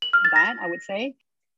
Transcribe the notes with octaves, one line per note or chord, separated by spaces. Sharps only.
F#7
F6
A6
A#6